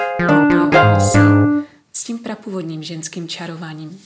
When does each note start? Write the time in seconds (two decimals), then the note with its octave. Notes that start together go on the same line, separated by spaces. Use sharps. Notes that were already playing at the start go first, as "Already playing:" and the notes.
Already playing: G#4 C5 F5
0.19 F3
0.28 D#3 D4
0.50 F3
0.72 D#3 G#4 C5 F5
0.83 G#2
0.93 G2
1.14 G#2 D4